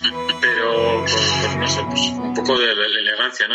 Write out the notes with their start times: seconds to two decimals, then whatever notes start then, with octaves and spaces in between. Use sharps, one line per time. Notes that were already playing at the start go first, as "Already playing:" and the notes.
Already playing: E2 E3
0.12 B4
0.71 F#2 C#3 E3 B4
1.30 G#4
1.58 E4
1.87 E2 B2 F#3 C#4
2.17 B3